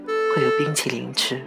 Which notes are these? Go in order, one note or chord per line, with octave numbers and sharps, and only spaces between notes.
A4